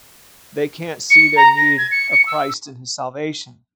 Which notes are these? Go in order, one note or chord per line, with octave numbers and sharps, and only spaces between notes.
C#7
A#5
A#6
G#6
C#7
C#7
E6